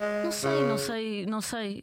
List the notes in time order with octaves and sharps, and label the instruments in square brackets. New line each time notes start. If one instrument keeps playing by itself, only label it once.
[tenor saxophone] G#3
C#3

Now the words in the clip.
não sei, não sei, não sei.